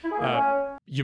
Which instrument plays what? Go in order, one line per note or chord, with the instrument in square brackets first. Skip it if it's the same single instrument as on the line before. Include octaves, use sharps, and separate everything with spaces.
[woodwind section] E4
G#4
A#3
A3
C#4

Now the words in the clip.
uh, you